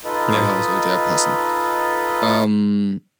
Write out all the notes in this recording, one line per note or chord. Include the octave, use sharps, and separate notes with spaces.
D#4 F4 A4 B4 D#5